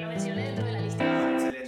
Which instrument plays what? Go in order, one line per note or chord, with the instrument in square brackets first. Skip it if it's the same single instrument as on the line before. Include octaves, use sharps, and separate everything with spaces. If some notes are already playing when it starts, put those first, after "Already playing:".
Already playing: [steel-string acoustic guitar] E3
G3
A2
A2
E3
[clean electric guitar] C4 E4 [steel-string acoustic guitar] D4
[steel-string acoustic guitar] E3